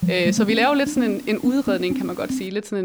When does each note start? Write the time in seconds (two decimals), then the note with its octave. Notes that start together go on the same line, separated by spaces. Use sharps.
0.02 F3 G3
0.25 G3 A3
0.37 A3 B3
0.49 B3 C#4
0.86 D4
0.96 B3 C#4
1.43 C4 D4
1.67 B3 C#4
1.90 C4 D4
2.30 C4